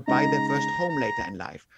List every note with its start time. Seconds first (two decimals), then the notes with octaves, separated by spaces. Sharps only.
0.07 C#3 G#3 D#4 A#5
0.48 A#5
0.89 A#5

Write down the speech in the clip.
buy their first home later in life.